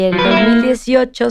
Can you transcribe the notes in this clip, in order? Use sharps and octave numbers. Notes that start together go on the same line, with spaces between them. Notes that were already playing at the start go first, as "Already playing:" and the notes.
F3
B4
A#3
E4
A#3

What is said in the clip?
el 2018